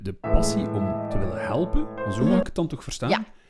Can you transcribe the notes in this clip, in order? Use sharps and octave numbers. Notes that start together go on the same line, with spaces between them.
A2 E3 G#3 E5
E5
D#5
D5
C#5
C5
C#5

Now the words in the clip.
de passie om te willen helpen, want zo Mhm. mag ik het dan toch verstaan, Ja.